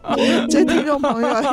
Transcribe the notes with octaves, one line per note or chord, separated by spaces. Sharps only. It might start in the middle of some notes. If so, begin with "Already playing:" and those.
A#3 C#4
B3 D#4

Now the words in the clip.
这听众朋友